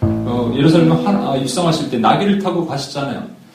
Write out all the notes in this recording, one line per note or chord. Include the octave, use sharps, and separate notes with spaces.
A1
B3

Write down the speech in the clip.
어, 예루살렘 아, 입성하실 때 나귀를 타고 가시잖아요.